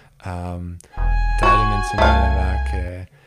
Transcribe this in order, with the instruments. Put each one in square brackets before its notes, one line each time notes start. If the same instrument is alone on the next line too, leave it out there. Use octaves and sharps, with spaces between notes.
[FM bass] E1 [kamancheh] G#5
[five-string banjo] F#4
[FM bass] C2 [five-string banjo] A3 F5